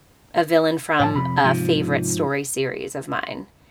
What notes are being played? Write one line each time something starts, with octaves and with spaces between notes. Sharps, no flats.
A2 F3 C#5 G5 A5
F2 C3 B5
G#2 F3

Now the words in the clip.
a villain from a favorite story series of mine.